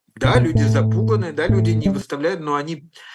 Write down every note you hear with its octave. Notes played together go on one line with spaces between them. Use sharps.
B2
B2
A2
A2
G3